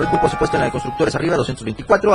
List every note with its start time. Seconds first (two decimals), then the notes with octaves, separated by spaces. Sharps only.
0.01 B4 D#5 F#5 G#5
0.28 D4 F5 G5
0.49 G#4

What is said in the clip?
Red Bull, por supuesto, en la de constructores arriba, 224.